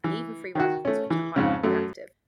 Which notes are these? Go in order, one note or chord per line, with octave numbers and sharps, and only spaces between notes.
E3
D#3 F#4
A3 C#4
E3
F2 G#2 C#3
F#2 A3